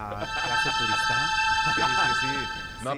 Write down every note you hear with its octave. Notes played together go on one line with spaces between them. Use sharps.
A5 E6 G6